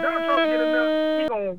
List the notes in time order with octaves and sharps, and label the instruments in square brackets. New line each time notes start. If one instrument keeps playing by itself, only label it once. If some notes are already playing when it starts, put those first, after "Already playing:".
Already playing: [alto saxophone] E4
E4
D#4